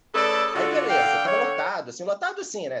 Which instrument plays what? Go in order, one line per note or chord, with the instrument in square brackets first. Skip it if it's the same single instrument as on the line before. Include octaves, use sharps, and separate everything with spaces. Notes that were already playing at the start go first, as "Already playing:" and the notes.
[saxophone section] C#3 A4 [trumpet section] A3 B4 D5
[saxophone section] D3 [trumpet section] F4 F#4 A4
[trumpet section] F5 G5
C#5